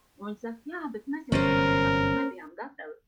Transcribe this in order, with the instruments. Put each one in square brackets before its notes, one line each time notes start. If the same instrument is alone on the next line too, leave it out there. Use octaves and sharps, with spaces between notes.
[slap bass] G1 F#2 C3 [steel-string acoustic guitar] C#4 C5 [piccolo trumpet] A#4